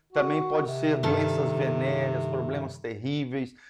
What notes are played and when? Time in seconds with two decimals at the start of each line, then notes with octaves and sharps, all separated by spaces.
0.13 F#4
0.67 C3
1.03 G2 D#3 A4